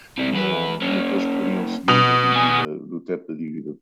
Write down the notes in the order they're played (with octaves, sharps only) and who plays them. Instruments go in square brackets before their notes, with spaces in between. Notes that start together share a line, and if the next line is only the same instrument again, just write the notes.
[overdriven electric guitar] C3 G3
E2 B4
A#3 C#4
[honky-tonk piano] B2 F7
[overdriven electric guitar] B3 G#5